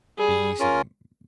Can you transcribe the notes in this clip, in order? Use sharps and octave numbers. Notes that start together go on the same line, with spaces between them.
G3 G#4
C#4 F4 A#4